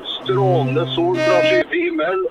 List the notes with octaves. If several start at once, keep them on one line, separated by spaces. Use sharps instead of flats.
C3
D#4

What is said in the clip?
strålende sol fra skyfri himmel.